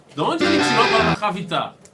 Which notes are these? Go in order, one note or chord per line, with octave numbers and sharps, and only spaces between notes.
D4 G4
F#4 A5
G4 G#4
E2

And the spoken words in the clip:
De onde ele tirou a palavra Ravitá?